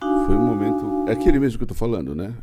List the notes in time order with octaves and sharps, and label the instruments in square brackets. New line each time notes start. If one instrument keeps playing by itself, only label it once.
[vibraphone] D4 D#4 F#4 F5 G#5